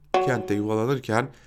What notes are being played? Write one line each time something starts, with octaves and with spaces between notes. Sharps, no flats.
F#3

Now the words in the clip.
kentte yuvalanırken